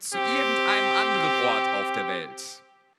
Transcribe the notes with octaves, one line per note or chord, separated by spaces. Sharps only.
C4 G4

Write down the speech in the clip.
zu irgendeinem anderen Ort auf der Welt?